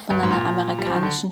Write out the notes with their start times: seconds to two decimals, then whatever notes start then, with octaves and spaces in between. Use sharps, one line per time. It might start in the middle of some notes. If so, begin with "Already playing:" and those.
0.10 G2
0.23 G#2
0.31 A#2
0.79 G3
0.86 F3
0.94 D#3
1.03 D3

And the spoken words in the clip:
von einer amerikanischen